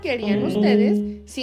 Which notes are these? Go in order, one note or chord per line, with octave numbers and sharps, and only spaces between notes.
G#3
C3
F#3
G#3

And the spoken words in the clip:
que harían ustedes si